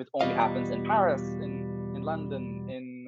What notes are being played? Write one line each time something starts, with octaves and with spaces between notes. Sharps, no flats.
E2 B2 G3 F4 D#5 F5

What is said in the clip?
it only happens in Paris, in in London, in